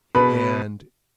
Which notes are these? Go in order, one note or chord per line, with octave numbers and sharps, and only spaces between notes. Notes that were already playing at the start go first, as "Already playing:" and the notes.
B2 B4 B5